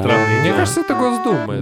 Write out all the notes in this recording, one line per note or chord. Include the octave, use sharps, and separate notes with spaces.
A2 A4
G3 G4
D4
A2 F#4
D4 E4